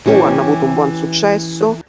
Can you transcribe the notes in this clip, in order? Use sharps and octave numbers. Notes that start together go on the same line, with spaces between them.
E3 C#4 G4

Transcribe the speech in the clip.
tu hanno avuto un buon successo.